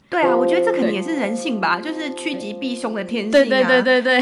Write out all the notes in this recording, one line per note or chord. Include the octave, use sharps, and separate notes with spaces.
F3 C4 G4